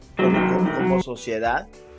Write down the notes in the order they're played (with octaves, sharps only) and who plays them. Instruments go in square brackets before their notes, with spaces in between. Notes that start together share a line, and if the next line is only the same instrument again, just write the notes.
[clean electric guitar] C#2 F#3
C3 D#3 F#3
F2
C3 D#3
F#3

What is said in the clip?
como, como sociedad,